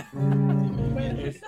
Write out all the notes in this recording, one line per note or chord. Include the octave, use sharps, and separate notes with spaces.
C#3 G3
F1 A#1 C#3 A#3